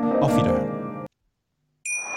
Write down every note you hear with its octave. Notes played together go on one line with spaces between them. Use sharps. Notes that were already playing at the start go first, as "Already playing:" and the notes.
Already playing: A#3 D4
C4 D#4
A#3 D4
G#3 C4